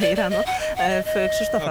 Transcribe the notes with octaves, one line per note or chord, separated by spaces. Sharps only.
D5
D5
D#5
F#5
D#5
F#5
D#5
D#5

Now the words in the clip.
rano, e, w Krzysztofa